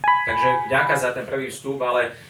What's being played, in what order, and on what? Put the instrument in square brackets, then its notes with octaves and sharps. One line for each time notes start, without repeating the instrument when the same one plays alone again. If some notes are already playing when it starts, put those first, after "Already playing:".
[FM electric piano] G#5 B5